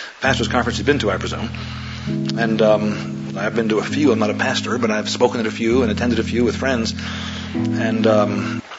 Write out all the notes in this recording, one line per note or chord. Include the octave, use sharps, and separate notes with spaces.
E2 B2 G#3 B3
D3 G#3 B3 E4
G#2 G#3 C4
F2 C3 F3 G#3 B3
A2 G#3 B3 E4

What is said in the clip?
pastor's conference you've been to, I presume. And um, I've been to a few. I'm not a pastor, but I've spoken at a few and attended a few with friends. And um,